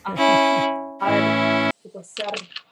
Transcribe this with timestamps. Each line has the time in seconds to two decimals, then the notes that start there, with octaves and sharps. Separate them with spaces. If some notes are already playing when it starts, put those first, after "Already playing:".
0.17 C#4 E4
1.04 A2 E3 C#4 E4